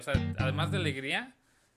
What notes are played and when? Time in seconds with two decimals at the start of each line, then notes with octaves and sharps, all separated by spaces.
0.14 F#2 D#3 A#3
0.39 G2 D3 D#3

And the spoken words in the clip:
sea, además de alegría,